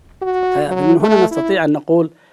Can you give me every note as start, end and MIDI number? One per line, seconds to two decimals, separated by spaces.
0.21 0.62 66
0.67 0.93 54
1.00 1.25 57
1.31 1.54 64